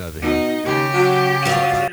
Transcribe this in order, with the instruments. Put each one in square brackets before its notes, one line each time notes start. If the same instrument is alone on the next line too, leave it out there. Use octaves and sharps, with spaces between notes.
[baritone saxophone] B2 [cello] D#4
[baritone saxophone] D#2 [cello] C#3 G4
[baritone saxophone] F#3
[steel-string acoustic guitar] F#3 F4 [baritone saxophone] F#4